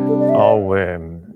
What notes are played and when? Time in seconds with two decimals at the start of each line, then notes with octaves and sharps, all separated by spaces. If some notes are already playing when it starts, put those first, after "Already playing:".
Already playing: C3 G3 D4
0.09 A4
0.20 D5
0.29 E5
0.39 D5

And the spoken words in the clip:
og, øh,